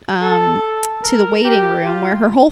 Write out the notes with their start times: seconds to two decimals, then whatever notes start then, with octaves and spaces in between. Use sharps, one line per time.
0.22 A4
1.03 A#4
1.45 G4
1.86 F4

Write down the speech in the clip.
um to the waiting room where her whole